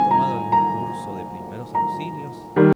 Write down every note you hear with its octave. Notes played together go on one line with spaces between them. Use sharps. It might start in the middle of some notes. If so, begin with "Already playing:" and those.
Already playing: C4 G#5
A#5
A#5
A#5
D#3 G3